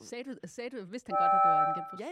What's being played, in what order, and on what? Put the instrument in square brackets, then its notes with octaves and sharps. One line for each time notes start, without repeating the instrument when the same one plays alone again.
[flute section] D5 G5 E6